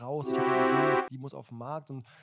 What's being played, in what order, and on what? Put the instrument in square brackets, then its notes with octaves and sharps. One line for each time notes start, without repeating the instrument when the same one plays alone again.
[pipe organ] C4 E4 F#4 G4